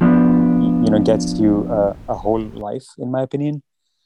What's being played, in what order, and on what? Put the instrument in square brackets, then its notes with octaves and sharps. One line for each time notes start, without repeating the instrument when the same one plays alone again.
[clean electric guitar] F3 B3 D4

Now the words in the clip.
you know gets you a, a whole life in my opinion.